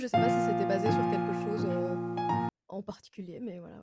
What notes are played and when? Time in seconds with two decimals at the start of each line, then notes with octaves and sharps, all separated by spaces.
0.14 A#2 F3 F5
0.86 A#2 F3 G#5
1.57 A#2 F3
2.17 G#5
2.29 A#2 F3 A#5